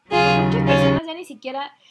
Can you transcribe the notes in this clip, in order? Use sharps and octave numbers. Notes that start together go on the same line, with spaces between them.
D#2 C#3 F#3 F4 G#4
C#4 F4